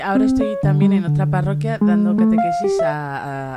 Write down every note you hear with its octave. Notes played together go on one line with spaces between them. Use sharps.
C4
C#5
D3
G3
D3
G#3
A3
F5
G4
E5